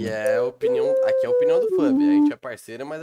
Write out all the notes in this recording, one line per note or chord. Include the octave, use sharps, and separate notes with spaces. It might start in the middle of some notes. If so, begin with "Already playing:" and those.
C5
B4
A4
B4
A4
C5
B4
A4
F#4
D4
C4
D4